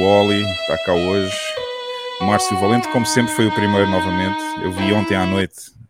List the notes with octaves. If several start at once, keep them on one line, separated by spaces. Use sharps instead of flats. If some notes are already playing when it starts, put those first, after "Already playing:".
Already playing: E5
D#5
B4
F#4
D#4
D#4
E4